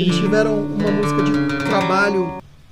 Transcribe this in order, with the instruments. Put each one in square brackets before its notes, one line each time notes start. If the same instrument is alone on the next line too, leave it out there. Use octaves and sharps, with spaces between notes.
[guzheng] D3
F#3
E3
D3
D3
C#3
C#3
C#3
C#3
F#3
G3
F#3